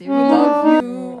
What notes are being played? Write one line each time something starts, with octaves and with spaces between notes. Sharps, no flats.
C#4
D#4
D4
D#4